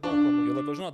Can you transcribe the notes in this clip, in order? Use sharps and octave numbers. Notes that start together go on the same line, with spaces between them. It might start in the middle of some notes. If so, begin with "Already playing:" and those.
D4